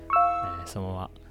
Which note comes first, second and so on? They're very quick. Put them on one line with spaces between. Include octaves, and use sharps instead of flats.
C#6 E6 F5